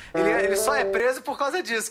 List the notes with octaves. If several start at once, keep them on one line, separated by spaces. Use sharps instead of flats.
E3
G3
A3
G3